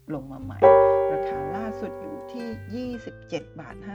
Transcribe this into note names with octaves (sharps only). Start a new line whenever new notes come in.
G4 A#4 C#5 G5 B5